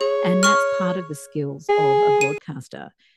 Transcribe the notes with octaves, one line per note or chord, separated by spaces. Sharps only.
G#4 C#5
C#6 F6
G#4
D#7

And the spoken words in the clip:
And that's part of the skills of a broadcaster